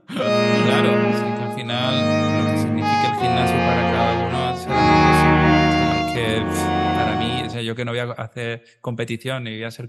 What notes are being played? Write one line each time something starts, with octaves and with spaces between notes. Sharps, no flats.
A#2 G#3 D#5
G#4
G#2 D#3 A#3 D#5
G#4
F2 F3 A#3 F#4
G#4
G#4
F#4
D#2 D#3 F#3 G#4
F5
F2 D#3 F#3 A#3
F#5